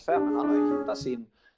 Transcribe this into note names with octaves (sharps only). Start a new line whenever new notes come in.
G4
D4
G#4
D4
G#4
C#4